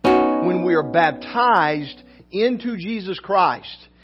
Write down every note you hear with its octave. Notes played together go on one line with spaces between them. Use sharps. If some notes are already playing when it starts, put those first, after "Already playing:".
B3 C#4 D#4 F#4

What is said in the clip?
When we are baptized into Jesus Christ,